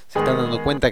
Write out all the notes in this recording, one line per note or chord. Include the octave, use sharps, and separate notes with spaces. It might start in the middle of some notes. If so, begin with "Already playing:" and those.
D#3 G#3 B3 G#4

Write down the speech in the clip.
se están dando cuenta